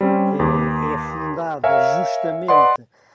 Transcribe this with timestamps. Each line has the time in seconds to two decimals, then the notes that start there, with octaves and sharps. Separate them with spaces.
0.01 G3 C4 C#4
0.39 D#2 B4 D6
1.63 A#4 C#5 E5 F5 G#5
2.48 B4 D5 D#5 F#5 C6